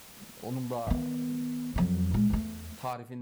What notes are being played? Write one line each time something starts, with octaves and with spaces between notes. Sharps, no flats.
D#3 B3
F2 F#3
A#2 G#3
E2 A3